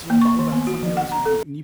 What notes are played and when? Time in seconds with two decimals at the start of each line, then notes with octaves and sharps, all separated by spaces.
0.10 A#3
0.21 C#6
0.39 D#3
0.53 B3
0.67 F#4
0.83 F3
0.97 F#5
1.12 A#5
1.25 A4